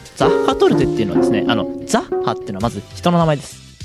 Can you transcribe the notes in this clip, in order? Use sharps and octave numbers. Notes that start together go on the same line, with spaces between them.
C#4 G4 G#4 A#4
D#3 D4 F4
C4 C#4 F4 F#4
C#4
F#4